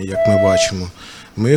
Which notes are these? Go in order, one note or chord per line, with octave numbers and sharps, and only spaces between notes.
E5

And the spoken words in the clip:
як ми бачимо, ми